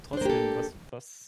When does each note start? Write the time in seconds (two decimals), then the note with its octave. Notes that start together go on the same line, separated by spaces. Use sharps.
0.13 D4
0.17 C5
0.21 A#3
0.25 G4
0.30 A4